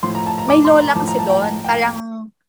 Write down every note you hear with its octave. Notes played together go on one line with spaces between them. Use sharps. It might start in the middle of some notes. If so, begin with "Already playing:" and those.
A2 F3 C6
A#5
A5
A#5
D6
C6
A#5
A2 F3 A5
A#5
A5
G5
A5
G5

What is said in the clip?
May lola kasi doon, parang